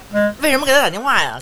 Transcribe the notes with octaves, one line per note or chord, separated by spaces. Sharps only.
G#3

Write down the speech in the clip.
为什么给他打电话呀？